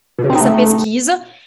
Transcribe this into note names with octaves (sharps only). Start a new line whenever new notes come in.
B2
C#3
C4
D#4
A3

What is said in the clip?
essa pesquisa,